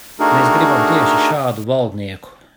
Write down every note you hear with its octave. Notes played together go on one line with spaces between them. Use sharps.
A3 D4 D#4 F#4 G#4 A#4